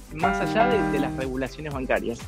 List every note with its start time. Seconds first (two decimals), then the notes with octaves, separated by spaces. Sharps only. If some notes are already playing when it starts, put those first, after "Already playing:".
0.22 G3 F5
0.41 D#3
0.60 G3 F5
0.79 D#3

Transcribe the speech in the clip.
más allá de, las regulaciones bancarias.